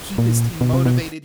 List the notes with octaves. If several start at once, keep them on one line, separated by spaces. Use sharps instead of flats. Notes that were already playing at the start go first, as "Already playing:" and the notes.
A#2
B2
C3
B2